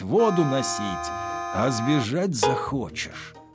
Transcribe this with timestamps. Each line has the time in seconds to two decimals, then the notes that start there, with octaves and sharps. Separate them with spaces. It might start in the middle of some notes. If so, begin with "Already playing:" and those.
0.19 F4 G5 D#6
2.43 G#4 A#4 B4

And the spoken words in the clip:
воду носить, а сбежать захочешь.